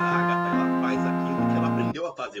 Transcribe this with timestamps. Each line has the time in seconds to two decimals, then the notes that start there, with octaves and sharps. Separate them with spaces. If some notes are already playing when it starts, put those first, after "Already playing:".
Already playing: F3 F4
0.12 F3
0.53 G#3 C4
0.95 F3
1.38 A#2